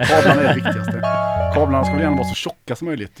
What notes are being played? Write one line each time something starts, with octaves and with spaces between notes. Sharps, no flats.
G#2 F3 C#5 E6 G6 A6
D#5 E5 G#5 C#6 F6
F2 D5
F#3 G#5 C7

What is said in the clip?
Kablarna är det viktigaste. Kablarna ska väl gärna vara så tjocka som möjligt.